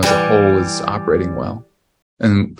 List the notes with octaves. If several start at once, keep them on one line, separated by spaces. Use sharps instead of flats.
E3 G3